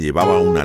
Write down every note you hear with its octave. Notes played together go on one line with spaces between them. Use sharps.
G#4